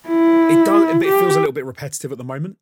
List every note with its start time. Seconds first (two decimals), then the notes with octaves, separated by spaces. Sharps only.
0.09 E4
1.04 G4